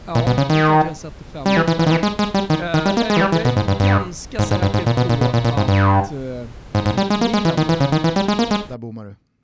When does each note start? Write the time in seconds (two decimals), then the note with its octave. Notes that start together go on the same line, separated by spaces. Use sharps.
0.15 A#2
0.27 B2
0.38 C#3
0.50 D#3
1.46 G3
1.57 E3
1.68 E3
1.79 E3
1.87 D#3
1.91 E3
2.03 G#3
2.19 G#3
2.34 G3
2.50 D#3
2.74 D#3
2.86 G3
2.97 A#3
3.10 G#3
3.17 E3
3.21 G3
3.32 E3
3.45 B2
3.56 G#2
3.68 G2
3.80 G2
4.39 G#2
4.51 G#2
4.62 G2
4.74 G#2
4.86 A#2
4.97 B2
5.09 A#2
5.21 B2
5.34 A#2
5.45 A#2
5.57 G#2
5.68 G2
6.75 G#2
6.86 G#2
6.97 G3
7.10 G#3
7.21 A#3
7.34 G#3
7.45 E3
7.57 D#3
7.69 E3
7.80 C#3
7.92 D#3
8.04 E3
8.16 G3
8.28 G#3
8.39 A#3
8.51 G#3